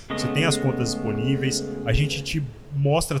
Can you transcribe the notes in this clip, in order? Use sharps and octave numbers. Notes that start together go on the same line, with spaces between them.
C#3 G#3 A3 B3 D#5